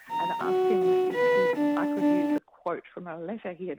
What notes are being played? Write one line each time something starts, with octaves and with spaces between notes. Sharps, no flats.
A#5
F#4
F#4
B4
D4
D4